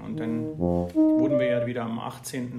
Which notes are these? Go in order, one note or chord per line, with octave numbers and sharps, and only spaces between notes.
D#3
F2
D#4
D5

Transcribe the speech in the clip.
Und dann wurden wir ja wieder am 18.